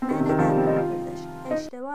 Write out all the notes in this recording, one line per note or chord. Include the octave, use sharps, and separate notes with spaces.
C4
D#3
C3
D#3
F3
G3
C4
D#4
F4
D#4